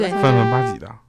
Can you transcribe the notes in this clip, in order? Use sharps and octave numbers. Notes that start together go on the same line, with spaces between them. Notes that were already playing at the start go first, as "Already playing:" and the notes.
G4